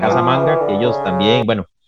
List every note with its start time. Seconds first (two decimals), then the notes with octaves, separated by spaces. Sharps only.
0.02 E3
0.11 F3
0.36 E3
0.60 D3
0.85 C#3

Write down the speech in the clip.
Casa Manga, que ellos también, bueno,